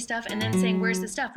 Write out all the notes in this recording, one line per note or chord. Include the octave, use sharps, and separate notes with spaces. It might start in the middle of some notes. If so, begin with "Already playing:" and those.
A2
A2
F#3